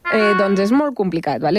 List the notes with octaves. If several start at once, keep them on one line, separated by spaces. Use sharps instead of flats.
F4
C#4
F#4